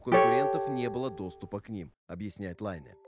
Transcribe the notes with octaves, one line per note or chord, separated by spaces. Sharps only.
G4 A4 C#5